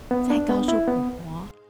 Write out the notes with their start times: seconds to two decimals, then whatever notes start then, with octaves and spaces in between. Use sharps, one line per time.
0.11 B3
0.30 D4
0.49 B3
0.68 E4
0.88 B3